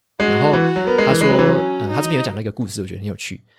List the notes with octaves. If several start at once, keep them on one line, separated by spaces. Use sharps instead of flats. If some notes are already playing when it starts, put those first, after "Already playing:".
G#3 F#4
E3
F#3
B3 A#4
G#3
E3
G#3 B4
F#3
E3
F#3
C#4
D#4